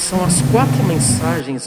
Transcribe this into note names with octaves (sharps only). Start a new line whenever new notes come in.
G3
D3 F3
B2 D3
B2 D3
B2 D3
A2 C3
G2 B2
B2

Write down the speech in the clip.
são as quatro mensagens